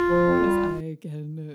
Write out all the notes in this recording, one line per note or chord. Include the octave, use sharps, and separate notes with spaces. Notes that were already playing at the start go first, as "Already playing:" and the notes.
Already playing: F4
F3
F2
G3